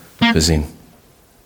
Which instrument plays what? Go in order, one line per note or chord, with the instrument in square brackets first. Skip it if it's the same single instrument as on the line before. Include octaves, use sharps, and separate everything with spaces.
[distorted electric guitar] A#3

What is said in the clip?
gezien.